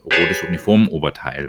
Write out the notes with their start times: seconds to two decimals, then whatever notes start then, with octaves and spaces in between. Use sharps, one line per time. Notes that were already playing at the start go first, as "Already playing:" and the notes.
0.11 G4 G#4 B4 C#5 A5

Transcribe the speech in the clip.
rotes Uniformoberteil.